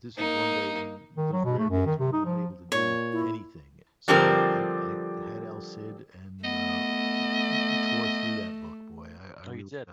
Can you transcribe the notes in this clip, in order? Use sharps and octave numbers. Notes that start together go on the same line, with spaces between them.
A#3 D#4
D#3
F#3
B2
A3
F#2
D#3
C3
D#4
F3
A#2 C#5
E4
D3 F3 G3 C4 G4 A#4
A3 B3 D#5